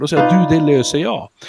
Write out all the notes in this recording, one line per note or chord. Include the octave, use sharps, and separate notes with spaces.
D#4 F4 B4 D5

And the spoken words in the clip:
Då säger jag, du, det löser jag.